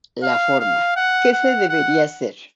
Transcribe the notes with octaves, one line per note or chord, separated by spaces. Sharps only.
F5
F5
F#5
F#5
F#5